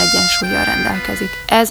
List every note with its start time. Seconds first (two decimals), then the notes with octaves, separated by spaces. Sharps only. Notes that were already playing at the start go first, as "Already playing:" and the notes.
Already playing: F5
0.42 B3 F4 G5
0.92 B4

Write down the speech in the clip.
egyensúlyjal rendelkezik. Ez